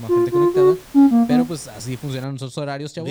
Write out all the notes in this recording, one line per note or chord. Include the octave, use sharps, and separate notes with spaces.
F4
F4
F#4
C#4
A#3
B3